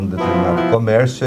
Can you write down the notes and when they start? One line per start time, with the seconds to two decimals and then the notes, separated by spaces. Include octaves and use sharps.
0.16 B2 F3 B3 E4
0.53 B2 B3 E4